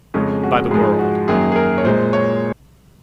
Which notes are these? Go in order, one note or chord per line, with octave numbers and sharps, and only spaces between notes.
F2 C#3 G#3 C#4
F#4
G#2 F3 G#3 G#4
F#4
F#2 D#3 F#3 A#3 G#4
G#4
A#4
C#5
A#2 G#3 C5
C#5